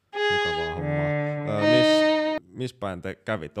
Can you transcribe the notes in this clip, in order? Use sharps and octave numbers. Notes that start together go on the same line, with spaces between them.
G#4
D3
D#4